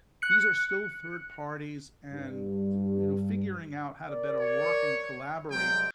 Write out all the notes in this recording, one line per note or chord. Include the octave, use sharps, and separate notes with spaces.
F#6 C#7
G2
A#4 D5
C#5
C2 F#3 G#3 G5